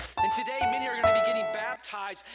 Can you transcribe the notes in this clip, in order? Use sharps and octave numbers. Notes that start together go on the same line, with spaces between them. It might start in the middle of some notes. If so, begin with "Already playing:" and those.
A5
F#5
E5